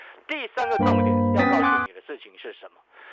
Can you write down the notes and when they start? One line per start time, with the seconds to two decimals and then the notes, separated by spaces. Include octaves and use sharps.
0.62 G5
0.79 G2 A#3 C5 B5
1.39 B3 C#4 G5 D#6 A6 B6
1.62 F#5 G#5 C6 D6 D#6 F#6